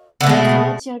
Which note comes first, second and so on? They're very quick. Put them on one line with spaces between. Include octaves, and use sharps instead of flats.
D3 A3 B2 G#3